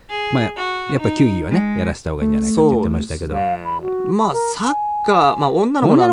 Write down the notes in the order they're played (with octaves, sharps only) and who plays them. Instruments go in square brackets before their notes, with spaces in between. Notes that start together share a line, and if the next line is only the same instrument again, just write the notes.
[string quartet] G#4
F#4
D#4
G#3
[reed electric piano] A3
[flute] F5
B5
F#4
B5
A#4
G#5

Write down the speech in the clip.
まあ、やっぱ球技はね、やらせた方がいいんじゃないかって言ってましたけど。そうですね。まあサッカー、まあ、女の子なんで。